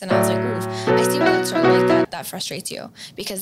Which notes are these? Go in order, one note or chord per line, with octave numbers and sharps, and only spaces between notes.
A2 F#3 D5
B2 F#3 A4
E4
F#4
E4
B2 F#3 F#4
E4